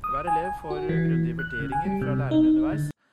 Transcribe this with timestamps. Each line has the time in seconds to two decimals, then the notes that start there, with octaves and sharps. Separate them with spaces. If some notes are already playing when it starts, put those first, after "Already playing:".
0.04 D#6
0.27 G#5
0.45 G#5
0.70 F#4
0.89 E3
1.39 F#6
1.60 C#3
1.72 G#5
1.85 G3
2.01 C3
2.31 D#4
2.72 D3